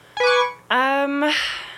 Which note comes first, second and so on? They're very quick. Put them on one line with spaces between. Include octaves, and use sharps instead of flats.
G#5 B4 D6 C#6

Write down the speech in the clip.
Um,